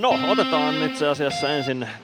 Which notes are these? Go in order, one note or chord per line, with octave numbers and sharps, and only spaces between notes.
C4
F5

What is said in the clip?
No, otetaan itse asiassa ensin